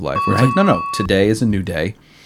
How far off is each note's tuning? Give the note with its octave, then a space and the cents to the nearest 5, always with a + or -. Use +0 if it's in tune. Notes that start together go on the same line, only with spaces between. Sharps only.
C#6 +20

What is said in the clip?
life where it's like, no, no, today is a new day.